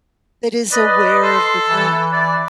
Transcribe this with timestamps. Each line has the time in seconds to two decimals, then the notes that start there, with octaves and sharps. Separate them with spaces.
0.72 B4 D5 D#5
1.22 A4 C6
1.68 E3
2.13 D5